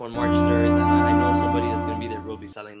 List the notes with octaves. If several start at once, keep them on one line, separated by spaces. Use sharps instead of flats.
F2 D4